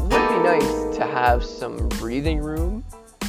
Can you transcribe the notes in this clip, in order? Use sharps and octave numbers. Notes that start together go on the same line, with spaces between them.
G#3 A#3 B3 D#4 G4 A4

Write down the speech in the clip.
would be nice to have some breathing room